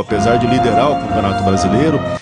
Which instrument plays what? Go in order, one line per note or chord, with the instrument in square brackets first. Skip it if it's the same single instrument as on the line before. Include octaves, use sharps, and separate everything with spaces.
[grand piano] G#1 G2 F3 G#3 [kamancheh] F5
[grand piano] A#1 A#2 F3 G#3 C#4
[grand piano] G1 G2 F3 A#3 D#4 [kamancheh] F5
[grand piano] G1 F2 C3 F3 G#3 [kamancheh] D#5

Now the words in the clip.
Apesar de liderar o Campeonato Brasileiro,